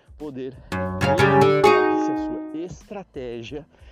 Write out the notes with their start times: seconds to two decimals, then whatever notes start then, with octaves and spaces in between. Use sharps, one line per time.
0.72 F#2
1.01 F#2 C#3 F5
1.18 F#2 C#3 G3
1.41 D3
1.64 D#4 F#4 G#4